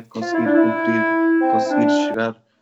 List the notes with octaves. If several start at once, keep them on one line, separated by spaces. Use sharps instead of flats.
F4
E4
D4
E4
C4
E4
D4
D4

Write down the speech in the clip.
De conseguir cumprir, conseguir chegar,